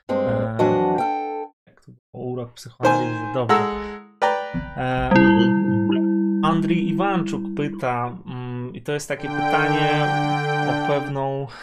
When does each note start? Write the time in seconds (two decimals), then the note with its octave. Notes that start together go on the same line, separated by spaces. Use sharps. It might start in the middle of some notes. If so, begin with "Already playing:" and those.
0.09 G2 G#3 C4
0.59 F2 E3 F#3 D4 F#4 D#5
0.98 A4 G5
2.83 D#3 C5 G#5
3.49 G#3 A4 F#5 A#5 E6
4.22 B4 D5 G5 A#5
5.11 G3 E4
9.15 D3 G5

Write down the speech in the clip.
E, jak to było? Urok psychoanalizy. Dobrze. E, mhm. Andrii Iwanczuk pyta, mm, i to jest takie pytanie o pewną,